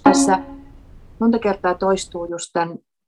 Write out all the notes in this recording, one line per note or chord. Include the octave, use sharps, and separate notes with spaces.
C#4 F4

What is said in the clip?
Tässä monta kertaa toistuu just tämän